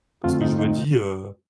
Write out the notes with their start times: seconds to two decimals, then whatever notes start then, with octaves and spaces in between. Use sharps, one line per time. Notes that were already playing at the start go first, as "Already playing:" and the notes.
0.24 F2 D3 A3 C4 F4
0.41 D#4
0.59 D#4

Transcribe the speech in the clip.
parce que je me dis, euh,